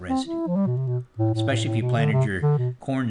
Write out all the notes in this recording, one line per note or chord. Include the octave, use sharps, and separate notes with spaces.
C4
E4
F3
G3
B2
C3
B2
A2
A2
A2
A2
B2
D3
C3
D3
B2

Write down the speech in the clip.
residue. Especially if you planted your corn